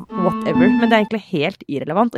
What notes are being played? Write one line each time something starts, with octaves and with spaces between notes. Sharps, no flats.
A3
B3 A5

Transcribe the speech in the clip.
whatever. Men det er egentlig helt irrelevant.